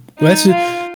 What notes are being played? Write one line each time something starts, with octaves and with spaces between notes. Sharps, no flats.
D#4
F4